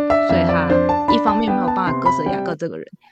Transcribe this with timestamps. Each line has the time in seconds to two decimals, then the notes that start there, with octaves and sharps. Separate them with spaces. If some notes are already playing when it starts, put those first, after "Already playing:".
Already playing: D4
0.10 E5
0.29 F2 E5
0.49 D5
0.70 D4 C5
0.89 A5
1.08 D4 B5
1.27 A5
1.48 B3 G5
1.68 A5
1.87 C3 C6
2.06 B5
2.26 G3 G5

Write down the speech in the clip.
所以她一方面没有办法割舍雅各这个人，